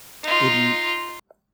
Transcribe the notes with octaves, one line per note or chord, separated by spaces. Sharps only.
D#4 F4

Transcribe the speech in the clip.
eben